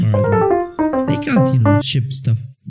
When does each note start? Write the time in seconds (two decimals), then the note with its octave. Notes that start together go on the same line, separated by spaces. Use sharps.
0.14 C5
0.24 A#4
0.32 A4
0.41 G4
0.50 F4
0.79 D#4
0.93 C4
1.08 D4
1.36 C4
1.65 D4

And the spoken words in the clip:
far as like they can't you know ship stuff